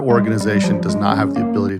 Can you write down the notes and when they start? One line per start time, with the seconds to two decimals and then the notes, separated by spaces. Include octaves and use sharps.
0.10 G#3
0.16 G3
0.41 G3
0.56 G3
0.64 F3
0.89 G#3
1.11 C#4
1.36 A#3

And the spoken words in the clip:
organization does not have the ability